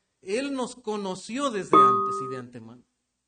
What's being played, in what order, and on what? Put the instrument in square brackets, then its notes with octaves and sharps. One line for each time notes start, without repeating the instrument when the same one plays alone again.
[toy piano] G4 D#6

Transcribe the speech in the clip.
Él nos conoció desde antes y de antemano.